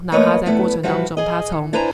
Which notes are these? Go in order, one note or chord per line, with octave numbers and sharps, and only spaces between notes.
E3 A3 A#3 B4 C#5 D#5
E2 A3 B3 E4 B4
F3 G3 E4 F#4 G#4 B4
G#4 D#5
E3
D4 E4 B4 C5 G#5 A#5